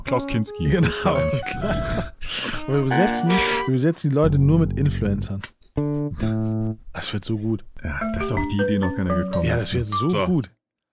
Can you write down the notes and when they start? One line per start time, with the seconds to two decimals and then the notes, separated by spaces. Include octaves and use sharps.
0.07 C#4
0.48 G#4
1.15 C#5
1.42 F#5
1.62 E5
2.53 D#4
2.91 A#2 A#3 D4 F#5
3.29 A#3 G4 B5
4.24 F#1
5.77 D3
6.23 A2
8.01 A3
8.21 G4
8.37 D4
8.59 B4
8.83 C#4
9.10 F#3
9.33 D5
9.92 D6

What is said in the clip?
Klaus Kinski. Genau. wir besetzen, wir besetzen die Leute nur mit Influencern. Das wird so gut. Ja, das ist auf die Idee noch keiner gekommen. Ja, ist. das wird so, gut.